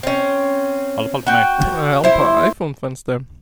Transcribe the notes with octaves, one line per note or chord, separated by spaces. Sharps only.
C4 C#4
F#4 G5
E4 C5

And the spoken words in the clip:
I alla fall för mig. Ja, på iPhone fanns det,